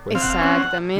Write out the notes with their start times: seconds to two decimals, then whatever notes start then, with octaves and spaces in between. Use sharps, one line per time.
0.15 C4 F5
0.22 F#5
0.30 F5
0.41 C#4 F#5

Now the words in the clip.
pues. Exactamente.